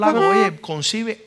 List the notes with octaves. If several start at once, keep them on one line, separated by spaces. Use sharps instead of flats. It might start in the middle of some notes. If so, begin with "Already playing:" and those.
D#4
A#3
G4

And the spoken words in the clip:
lago. Oye, concibe